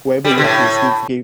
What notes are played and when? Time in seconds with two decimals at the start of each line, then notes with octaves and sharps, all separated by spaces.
0.25 G3
0.31 B2
0.38 D3
0.44 A2